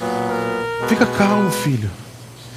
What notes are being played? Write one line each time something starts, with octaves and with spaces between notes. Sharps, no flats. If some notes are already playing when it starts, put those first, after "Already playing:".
Already playing: A#2 F#3 B3
A#4
B2 G#3 B3
B4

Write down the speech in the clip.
Fica calmo, filho.